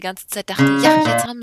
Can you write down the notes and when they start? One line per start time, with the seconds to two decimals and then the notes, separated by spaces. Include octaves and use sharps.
0.59 C#3
0.85 D#4
1.05 A#2